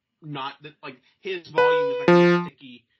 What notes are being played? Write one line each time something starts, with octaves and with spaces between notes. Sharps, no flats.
B4
F3